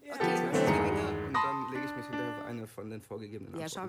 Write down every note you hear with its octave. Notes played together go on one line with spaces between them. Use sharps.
F3 B3 G4 A4
D3 E3 F#3 A3 C4
E2 G2 D#3 G#3 A#5 C#7
A5 B5 C6 D#6 A#6
D4
D4